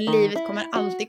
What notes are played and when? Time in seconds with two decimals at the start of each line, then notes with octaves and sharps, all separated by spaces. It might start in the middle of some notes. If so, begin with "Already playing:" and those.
0.07 D#3
0.36 E4
0.76 F#4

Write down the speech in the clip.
livet kommer alltid